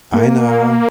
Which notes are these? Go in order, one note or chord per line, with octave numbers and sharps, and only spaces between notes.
A#3